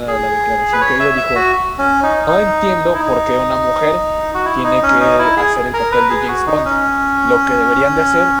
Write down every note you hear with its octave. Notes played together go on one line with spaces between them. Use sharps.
G#4
B4
C#5
E5
E5
F#4
C#4
D#4
D#4
E4
D#4
F#4
E4
D#4
C#4
D#4
E4
G#4
A#4
B4
G#4
F#4
D#4
C#4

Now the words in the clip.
a la declaración que dio, dijo, no entiendo por qué una mujer tiene que hacer el papel de James Bond. Lo que deberían de hacer